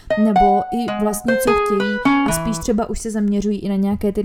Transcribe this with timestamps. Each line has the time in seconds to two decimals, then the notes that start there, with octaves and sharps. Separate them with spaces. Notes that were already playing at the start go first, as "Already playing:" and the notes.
0.10 D#5
0.36 F#5
0.88 G#3
1.28 C5
1.47 G#4
1.80 B4
2.05 C#4
2.28 E3